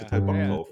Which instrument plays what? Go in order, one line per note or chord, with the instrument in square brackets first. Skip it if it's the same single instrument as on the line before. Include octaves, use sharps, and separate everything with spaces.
[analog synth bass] G2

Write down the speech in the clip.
Ja, total Bock ja. drauf,